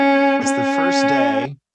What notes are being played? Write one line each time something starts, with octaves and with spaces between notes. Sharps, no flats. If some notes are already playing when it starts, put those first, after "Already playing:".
Already playing: C#4
C#4